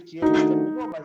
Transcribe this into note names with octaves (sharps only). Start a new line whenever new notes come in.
D#3 A3 D4 D#4 F#4